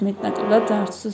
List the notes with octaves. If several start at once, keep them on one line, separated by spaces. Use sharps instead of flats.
D3 F3 F#3 G#3 A3 G4